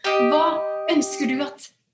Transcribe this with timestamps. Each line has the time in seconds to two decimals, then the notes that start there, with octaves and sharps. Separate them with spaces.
0.04 G4 D#5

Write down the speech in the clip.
Hva ønsker du, at,